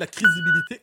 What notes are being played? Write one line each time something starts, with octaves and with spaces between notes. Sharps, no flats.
F#6